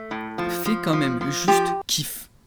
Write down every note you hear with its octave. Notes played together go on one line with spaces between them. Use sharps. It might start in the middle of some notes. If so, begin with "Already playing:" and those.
Already playing: A3
A2
F3
F3
F3
F3
F3 G4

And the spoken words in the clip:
Fais quand même, juste kiffe.